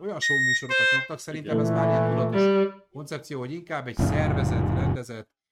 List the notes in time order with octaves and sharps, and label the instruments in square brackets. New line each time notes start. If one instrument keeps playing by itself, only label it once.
[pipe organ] A#6
C5
[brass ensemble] A#2 E3 A3
[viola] G3
[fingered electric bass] F1 A2 C#3